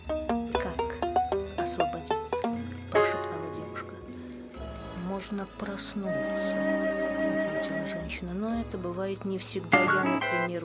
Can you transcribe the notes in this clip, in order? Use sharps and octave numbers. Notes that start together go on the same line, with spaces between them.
D#4
A#3
B4
A#4
F4
F#5
G3
F4
F5
A4
B4
A#3
F4 F#4 G#4 C#5 D#5
G3 C#4 D#4 D#5
G#3 D4 F4 F5
D3 G#3 C#6 F6 F#6
C#4 D#4 E4
B4 C5 E5 G5 C6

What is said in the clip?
«Как освободиться?»– прошептала девушка. «Можно проснуться»,– ответила женщина. «Но это бывает не всегда. Я, например,